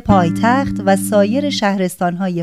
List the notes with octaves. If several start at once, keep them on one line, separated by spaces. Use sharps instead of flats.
A2 G3 D4